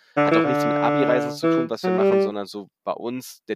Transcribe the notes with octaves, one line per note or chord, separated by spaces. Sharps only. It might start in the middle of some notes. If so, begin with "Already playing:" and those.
D3
E3
D3
E3
F#3
G3
G3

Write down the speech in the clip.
Hat auch nichts mit Abi-Reisen zu tun, was wir machen, sondern so bei uns der